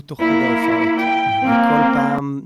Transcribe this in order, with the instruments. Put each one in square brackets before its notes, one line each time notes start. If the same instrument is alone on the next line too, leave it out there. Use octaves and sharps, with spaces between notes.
[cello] A#3 E4
G5
[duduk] A#3 [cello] C4